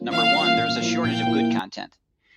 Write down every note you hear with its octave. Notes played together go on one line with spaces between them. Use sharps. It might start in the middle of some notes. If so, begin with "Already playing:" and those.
Already playing: E3 G3 A#3 C#4 F4
E3 F5
G3 A#3 C#4 F4
A#2
F3 A#3 E4
A#2 G5
F3 A#3 E4